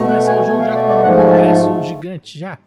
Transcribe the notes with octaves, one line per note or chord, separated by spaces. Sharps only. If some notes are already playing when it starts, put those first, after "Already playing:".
Already playing: B2 A3
F#5
G#5
B2 A3 G#5
F5
D5
D5
G#2 F3 A3 F#5
G#5
A5